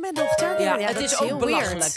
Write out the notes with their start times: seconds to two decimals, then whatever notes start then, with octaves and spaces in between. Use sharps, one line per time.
0.16 C#5 D#5 G#5 A#5
0.38 G3 D#4 F5
0.92 B3 C#4
1.22 C3
1.60 F3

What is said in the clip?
mijn dochter? Ja, het dat is, ook belachelijk.